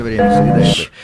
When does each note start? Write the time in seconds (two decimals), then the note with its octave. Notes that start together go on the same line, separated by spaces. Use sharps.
0.19 G#3 B4
0.35 D3
0.50 F3